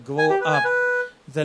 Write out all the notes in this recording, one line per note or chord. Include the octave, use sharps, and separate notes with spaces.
G#5
G4
B4
G#5
B4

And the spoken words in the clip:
grow up. The